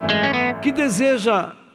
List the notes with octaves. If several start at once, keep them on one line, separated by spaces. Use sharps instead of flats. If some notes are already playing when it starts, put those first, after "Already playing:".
Already playing: G#1 F#2 E3 A3 E4
G#3
C#4
B3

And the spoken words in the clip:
que deseja